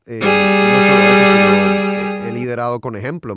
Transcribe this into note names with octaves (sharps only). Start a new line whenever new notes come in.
G3 G#4